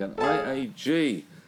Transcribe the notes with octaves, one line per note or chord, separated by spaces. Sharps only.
G#4 A4 F5 A5